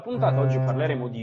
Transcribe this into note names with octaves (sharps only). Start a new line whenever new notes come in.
C3